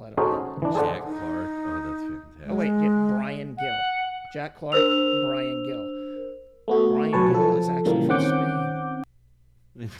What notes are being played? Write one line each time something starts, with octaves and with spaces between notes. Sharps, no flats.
C#4 D#4 F#4 G#4 A4 C5
E3 D4
G#4 A4 C5 D5 F#5
D#4
G#3
F#5
D4 A#4 C5 E6 F7
A3 B3 F#4
B1 F#3 B4 G#5 A5 C#6
F3 A4
A#2 C#3 E3 G3 A#3
D#3 C4 C#4 F#5 D6 G6